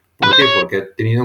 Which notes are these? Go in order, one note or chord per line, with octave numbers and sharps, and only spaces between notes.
B4
C5
C#5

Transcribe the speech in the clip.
¿Por qué? Porque has tenido